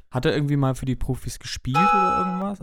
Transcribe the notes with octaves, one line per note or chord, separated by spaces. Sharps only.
B4 G#5 D#6 E6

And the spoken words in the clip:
Hat er irgendwie mal für die Profis gespielt oder irgendwas?